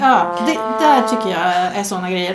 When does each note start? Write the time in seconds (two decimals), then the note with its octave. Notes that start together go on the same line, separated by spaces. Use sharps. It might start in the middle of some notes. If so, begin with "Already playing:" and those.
0.14 F3
0.55 A3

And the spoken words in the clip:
Ja, det, där tycker jag är sådana grejer.